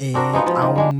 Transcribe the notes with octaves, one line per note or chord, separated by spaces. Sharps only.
C4 D4 F#4 A#4
G#3 B3 D#4 F4
F3 F4
D#3
G3 G#3 D4